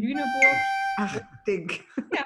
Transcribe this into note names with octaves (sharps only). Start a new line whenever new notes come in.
G5
C7